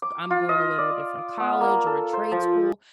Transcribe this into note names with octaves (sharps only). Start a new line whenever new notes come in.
D6
F4
D#5
D5
B3
A#3
A4
C5
F3